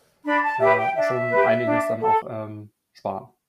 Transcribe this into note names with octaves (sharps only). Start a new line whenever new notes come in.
D4 B5
A5
G4 B4 E5
G5
D4 E5
G4 B4
D4
A4